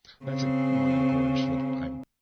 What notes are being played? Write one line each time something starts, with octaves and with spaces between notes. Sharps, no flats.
C#3 C4